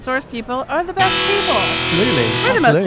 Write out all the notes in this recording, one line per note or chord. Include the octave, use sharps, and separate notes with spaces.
B2 E4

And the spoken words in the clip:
source people are the best people. Absolutely, We're the most